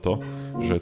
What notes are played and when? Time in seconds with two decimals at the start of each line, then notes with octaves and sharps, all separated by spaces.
0.09 C#3
0.54 F#3 A#3 F4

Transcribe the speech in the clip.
to, že